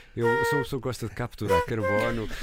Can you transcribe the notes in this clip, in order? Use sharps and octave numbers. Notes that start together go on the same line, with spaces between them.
A#4
B4
C5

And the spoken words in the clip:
Eu sou uma pessoa que gosta de capturar carbono.